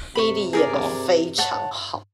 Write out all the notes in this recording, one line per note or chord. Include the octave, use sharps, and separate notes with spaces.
C3 B5 C#6
G#4 A#4 D5
C#5 F#5 A5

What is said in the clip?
Billy 演的非常好。